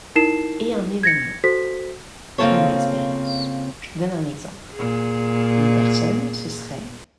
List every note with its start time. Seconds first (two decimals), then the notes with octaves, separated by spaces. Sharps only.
0.16 D#4 E4 A#4 C7 E7
1.03 G#6 A#6 C#7
1.44 F#4 A4 C5 B6
2.38 C#3 A#3 C4 F4 A4 C#5
4.75 A#2 G#4